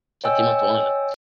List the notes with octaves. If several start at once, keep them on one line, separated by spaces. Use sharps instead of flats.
C#5 D#5 G5 G#5 E6